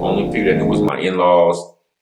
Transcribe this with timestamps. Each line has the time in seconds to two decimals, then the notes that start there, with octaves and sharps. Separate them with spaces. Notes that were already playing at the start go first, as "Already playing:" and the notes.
Already playing: F2 D3 F3
0.15 A#3
0.48 G#2 D#3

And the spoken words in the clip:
Only people that knew was my in-laws